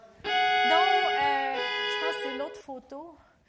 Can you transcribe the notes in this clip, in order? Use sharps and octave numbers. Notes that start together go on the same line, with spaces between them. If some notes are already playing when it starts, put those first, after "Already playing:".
G#4 F#5
G#4 B4